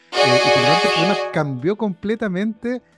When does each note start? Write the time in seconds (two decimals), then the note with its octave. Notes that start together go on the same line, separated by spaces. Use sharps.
0.13 F#4 G#4 D5 D#5 G#5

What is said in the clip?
Eh, y por lo tanto el problema es. cambió completamente